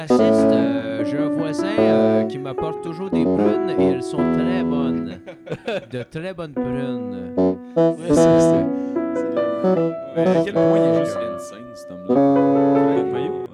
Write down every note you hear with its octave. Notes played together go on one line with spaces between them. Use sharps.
B2
A2 C#4
C#4
C#4
C#4
D4
D4
D4
E4
A2 F#4
G#4
E2
F#2
G#2 F#4
E4
F#4
F#2
E2 E4
B3
F#2
E3
D3
E3 B3
C#4
E4
B4
D5
F#3
E3 E5
E3
F#3
E3
E3 C#5
D5
D5
D5
B2
C#3 C#5
B4
A4
A4
F#4
G#4